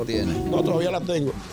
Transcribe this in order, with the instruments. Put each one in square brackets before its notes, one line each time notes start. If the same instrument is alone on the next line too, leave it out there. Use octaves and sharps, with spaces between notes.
[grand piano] D#2 [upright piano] E4
[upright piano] F#4
[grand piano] D#3 F#3
[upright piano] F4